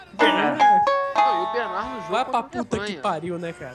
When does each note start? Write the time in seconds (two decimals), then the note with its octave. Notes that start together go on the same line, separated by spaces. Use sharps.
0.19 E3 D4 D#4 D5
0.60 G#3 G#5
0.87 C#5
1.16 A3 G#4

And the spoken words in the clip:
Bernard. não, e o Bernardo no jogo Vai pra contra a puta que pariu, né, cara?